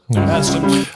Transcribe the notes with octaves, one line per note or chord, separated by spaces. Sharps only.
C#2
C#3 G3 C#4
C#2
C#3 G3 C#4